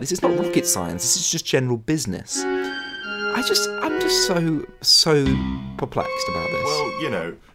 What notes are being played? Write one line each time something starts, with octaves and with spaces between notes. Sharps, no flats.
F3
C#4 F#4
G6
G#3 G#4 F6
F#4 B4
C2
C5 C#6